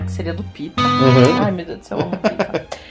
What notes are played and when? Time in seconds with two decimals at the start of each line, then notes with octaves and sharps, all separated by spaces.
0.01 F#2
0.78 G#2 D3 B3 D#6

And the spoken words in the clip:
Que seria do Pita. Uhum. Ai, meu Deus do céu, eu amo Pita.